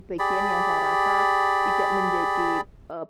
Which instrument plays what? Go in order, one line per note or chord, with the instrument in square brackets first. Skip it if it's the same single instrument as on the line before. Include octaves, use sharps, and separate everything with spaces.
[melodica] G4 G#4 D5 B5